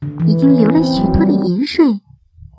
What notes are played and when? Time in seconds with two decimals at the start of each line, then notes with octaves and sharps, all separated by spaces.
0.02 D3
0.20 E3
0.42 C#4
0.64 E4
0.76 C4
0.97 F#3
1.15 G3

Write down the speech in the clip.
已经流了许多的银水。